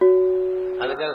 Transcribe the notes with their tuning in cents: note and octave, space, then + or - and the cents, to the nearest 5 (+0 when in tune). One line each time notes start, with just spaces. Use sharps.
F#4 +0 C#5 +30